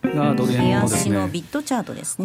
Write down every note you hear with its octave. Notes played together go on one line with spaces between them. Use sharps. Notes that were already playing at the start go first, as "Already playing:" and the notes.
C4 F#4 A#4
B2 D3 G3 A3 B3
C#2 F#2 F#3 B3 D#4 A5
C3 F3 G3 G#3 D4 F4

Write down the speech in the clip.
がドル円のですね、ビットチャートですね。